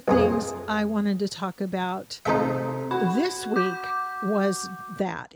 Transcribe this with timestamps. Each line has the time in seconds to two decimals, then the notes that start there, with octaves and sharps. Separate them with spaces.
0.08 A#1 F2 G#4
2.26 C3 A3 D#4 A4 E5
2.91 F#4 B5
3.56 D6 G6